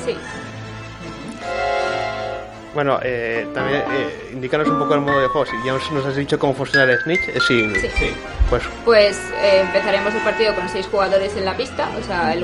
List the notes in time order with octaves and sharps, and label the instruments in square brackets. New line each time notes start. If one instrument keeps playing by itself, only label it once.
[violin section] F#4 G#4 C5 C#5 E5 F5
[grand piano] D4
C2 D#3 G#4 E5 C#6 F#6
D5 E5 G5
D4 G5 C6 F#6
[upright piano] A#3 C#4 [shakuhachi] D6
[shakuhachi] C#6 [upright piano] A6 A#6
[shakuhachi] C6 [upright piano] A6 C#7
[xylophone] G#6
G6
C7
F6
D7
B6
D7
[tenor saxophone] F#4
[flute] A5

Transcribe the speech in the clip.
Sí. Bueno, eh, también eh, indícanos un poco el modo de juego. Si ya nos, has dicho cómo funciona el Snitch, eh, sí, Sí. Sí. pues Pues eh, empezaremos el partido con seis jugadores en la pista, o sea, el